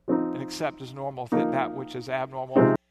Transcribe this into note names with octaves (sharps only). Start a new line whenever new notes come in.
F3 C4 D#4
F3 A#3 D#4
C3 F3 G#3 C4 D#4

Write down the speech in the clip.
and accept as normal that which is abnormal,